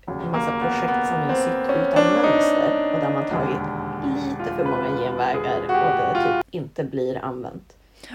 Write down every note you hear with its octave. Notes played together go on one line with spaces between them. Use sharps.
F1 D#2 C#3 F#3
A#3
B3
B3
C4
C#4
D4
D#4
E1 D#2 D3
F4
B4
G#4
F#4
G4
F4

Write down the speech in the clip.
massa projekt som jag sytt utan mönster och där man tagit lite för många genvägar och det typ inte blir använt.